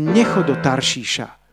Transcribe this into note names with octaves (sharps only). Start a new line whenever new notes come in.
D#3 G3 A3 A#3 D4
E2 B4 C5 E6 F6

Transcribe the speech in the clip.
nechod do Taršíša.